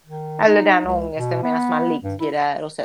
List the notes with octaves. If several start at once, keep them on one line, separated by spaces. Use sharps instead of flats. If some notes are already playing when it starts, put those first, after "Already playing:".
D#3
D#4
C#2
B2
B3
G2
E4